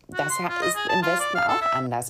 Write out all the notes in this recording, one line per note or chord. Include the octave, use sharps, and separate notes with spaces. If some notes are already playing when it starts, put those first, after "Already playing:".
F#4
C6
F4
D#5
G#4
A5
F4
D5
F5
A4
E5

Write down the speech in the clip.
das ist im Westen auch anders.